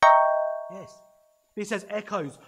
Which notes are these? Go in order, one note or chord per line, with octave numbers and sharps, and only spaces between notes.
D#5 E5 G5 A#5 C#6 G6